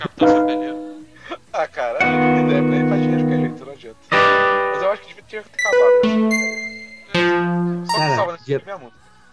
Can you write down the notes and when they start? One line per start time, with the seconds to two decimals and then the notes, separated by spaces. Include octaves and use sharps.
0.21 D#4 B4 F5
2.01 D#3 B3 F4 F#4 F#5
4.12 G4 B4 D5 D#5
5.59 B6
5.73 B4
6.03 A3
6.31 C7
7.15 F3
7.89 A#5